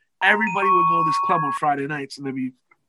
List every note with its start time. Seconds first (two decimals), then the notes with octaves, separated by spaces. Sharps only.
0.21 A#5
0.47 D#7
0.62 C#6
1.30 G#6